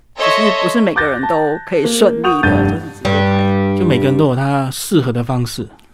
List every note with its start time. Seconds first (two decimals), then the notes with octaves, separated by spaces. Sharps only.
0.18 A4 C#5 D#5 E5 C6
0.96 D6 F#6 G6 A6 A#6
1.23 A5
1.85 A#3
2.23 F#5 C#6 D#6 G6 F7
2.43 F1 G2 G6 A6 D#7
3.05 G2 G3